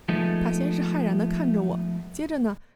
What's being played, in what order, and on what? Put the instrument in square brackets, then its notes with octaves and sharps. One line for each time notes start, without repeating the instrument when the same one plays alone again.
[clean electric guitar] F3 G#3 A3 B3 D#4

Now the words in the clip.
他先是骇然的看着我，接着呢